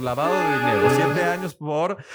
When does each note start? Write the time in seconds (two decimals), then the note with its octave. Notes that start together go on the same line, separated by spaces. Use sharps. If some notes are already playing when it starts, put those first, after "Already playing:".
0.20 D4 G#4